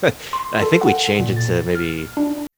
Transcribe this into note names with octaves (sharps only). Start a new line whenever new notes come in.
C6
A4
F#5
A#2
A6
F6
D4